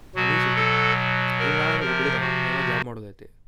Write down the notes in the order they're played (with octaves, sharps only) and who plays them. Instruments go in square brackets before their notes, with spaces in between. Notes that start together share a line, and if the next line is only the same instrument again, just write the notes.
[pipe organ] B2 F#3 F#4
A4
A#4
C3 F3 A#4
F#4